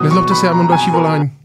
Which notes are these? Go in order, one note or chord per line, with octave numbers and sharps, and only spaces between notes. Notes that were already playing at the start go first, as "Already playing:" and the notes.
Already playing: B2 F#3 D#6
C#6
B5
A#5
A#5
G#5
A#4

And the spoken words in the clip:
Nezlobte se, já mám další volání.